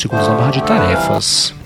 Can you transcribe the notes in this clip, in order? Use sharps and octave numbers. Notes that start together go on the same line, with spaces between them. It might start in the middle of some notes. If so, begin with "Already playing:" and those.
D3 F3 A3 C5
G4
D3 F3 A3 G4
A4
B4
C3 E3 G3 F5